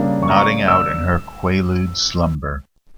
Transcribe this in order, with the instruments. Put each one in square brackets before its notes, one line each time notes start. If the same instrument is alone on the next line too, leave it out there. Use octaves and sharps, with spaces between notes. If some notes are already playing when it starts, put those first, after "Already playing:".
Already playing: [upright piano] C#3 G3 A#3 D4
C#6
A#5
C#6
E6